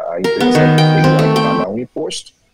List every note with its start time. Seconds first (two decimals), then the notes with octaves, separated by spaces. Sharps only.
0.24 A#4
0.40 B3
0.55 D#3
0.78 G5
1.04 C4
1.19 A3
1.36 G5